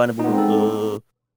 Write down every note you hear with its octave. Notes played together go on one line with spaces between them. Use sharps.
G#3 B3 C4 D#4 A4